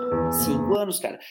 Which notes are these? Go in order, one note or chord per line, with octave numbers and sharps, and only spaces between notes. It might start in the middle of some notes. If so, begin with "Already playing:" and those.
Already playing: B3 E6
E2
F#1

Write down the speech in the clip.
Cinco anos, cara.